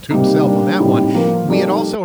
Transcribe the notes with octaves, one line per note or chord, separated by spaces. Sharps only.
C3 G3 A#3 D#4
G3 A#3 D4
A2 G3 C4 D#4
F3 A#3 F4 A#4
G3 A#3 D#4 A4 D5